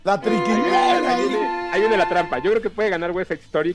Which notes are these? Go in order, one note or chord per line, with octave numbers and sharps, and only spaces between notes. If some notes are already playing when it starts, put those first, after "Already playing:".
B3 F4
F4 A5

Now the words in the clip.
La Ahí viene, triquiñuela. ahí viene- ahí viene la trampa. Yo creo que puede ganar West Side Story.